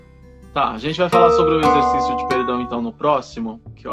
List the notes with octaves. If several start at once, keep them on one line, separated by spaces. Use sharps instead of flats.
A#3 D#6 E6
B3 D4 F#5 C6
F#4